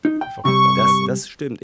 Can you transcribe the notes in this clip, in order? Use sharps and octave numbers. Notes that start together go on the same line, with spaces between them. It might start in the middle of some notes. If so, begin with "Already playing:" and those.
D#4
G5
C3 G3 C#6